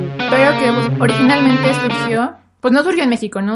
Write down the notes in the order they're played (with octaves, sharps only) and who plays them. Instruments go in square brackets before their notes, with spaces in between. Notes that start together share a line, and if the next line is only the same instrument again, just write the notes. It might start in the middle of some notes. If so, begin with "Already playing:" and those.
Already playing: [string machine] C#3
[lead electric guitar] B3
[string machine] C3 [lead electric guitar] A#3
[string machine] C#3
[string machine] D3 [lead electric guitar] A3
[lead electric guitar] B3
[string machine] C#3 [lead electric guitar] C4
[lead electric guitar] A#3
B3
A#3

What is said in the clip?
pero que pues, originalmente surgió, pues no surgió en México, ¿no?